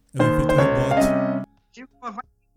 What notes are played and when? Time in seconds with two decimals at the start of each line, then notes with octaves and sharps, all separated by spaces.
0.19 D#2 D#3 C5
0.49 C5
0.58 C#2 C#5
0.91 F5
0.97 C3 G3 C#4 D#5